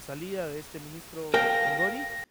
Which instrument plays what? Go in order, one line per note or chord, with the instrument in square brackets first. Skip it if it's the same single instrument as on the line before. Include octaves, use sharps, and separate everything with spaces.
[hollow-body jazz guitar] A#4 F5 G5 [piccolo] A#6